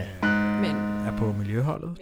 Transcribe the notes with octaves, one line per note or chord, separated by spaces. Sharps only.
G#2 F#6